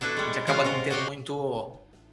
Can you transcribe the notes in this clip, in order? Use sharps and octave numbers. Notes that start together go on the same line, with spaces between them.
B3 D4 E4 F#4 A4
G3 G#3
G#3 C#4 F4 F#4 A#4 F5
C3 F4 A#4
F#4 G4 D#5 F5 G5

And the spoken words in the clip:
a gente acaba não tendo muito